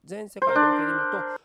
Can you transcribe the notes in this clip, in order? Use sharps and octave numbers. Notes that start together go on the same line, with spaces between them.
C5
A#4
D4